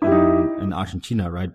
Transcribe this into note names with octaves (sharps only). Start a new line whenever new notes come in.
D#4 E4 G4